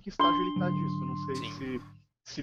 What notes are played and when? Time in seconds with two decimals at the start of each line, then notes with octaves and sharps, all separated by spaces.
0.19 D4 C6 G7
0.56 G#1 D3 F#3